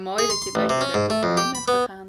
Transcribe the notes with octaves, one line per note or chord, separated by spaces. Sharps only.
G#4
C6
C6
A1
C3
C#4
G#2
A3
F2
G4
B5
B3